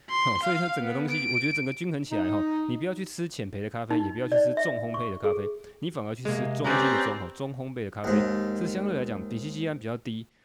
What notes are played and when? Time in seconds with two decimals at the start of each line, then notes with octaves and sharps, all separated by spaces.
0.10 C6
0.43 F5
0.81 B3
1.11 D7
2.11 D#4
3.91 D#4
4.32 D5
4.57 E5
4.94 C#6
5.24 G#4
6.25 C3 G#3 A#3
6.64 C4 C#4 G4 B4 D5 A#5
8.04 D#2 G#2